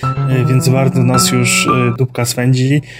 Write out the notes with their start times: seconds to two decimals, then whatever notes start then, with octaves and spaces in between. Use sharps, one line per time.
0.03 C3 E6
0.17 C#3
0.31 D3
0.44 D#3
0.59 E3
0.76 F3
0.95 F3
1.14 F#3 E6
1.68 D6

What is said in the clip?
e, więc bardzo nas już dupka swędzi